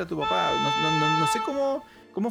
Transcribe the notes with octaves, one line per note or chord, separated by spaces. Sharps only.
A4 A5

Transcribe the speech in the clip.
a tu papá. No, no, no, sé cómo, cómo